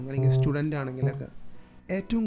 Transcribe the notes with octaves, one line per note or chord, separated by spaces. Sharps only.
C3
C#3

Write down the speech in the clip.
അല്ലെങ്കിൽ സ്റ്റുഡന്റ് ആണെങ്കിലൊക്കെ ഏറ്റവും